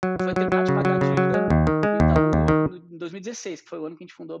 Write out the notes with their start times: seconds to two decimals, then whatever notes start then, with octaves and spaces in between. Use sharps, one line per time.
0.03 F#3
0.19 F#3
0.36 F#3
0.52 F#3
0.68 C#3
0.85 F#3
1.01 C#3
1.17 F#3
1.34 G#3
1.50 D#2
1.67 D#3
1.83 G#3
2.00 D#2
2.16 D#3
2.33 D#2
2.48 D#3